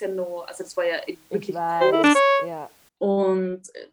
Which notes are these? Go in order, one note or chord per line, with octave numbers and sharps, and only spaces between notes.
C5
E4
D4
C#5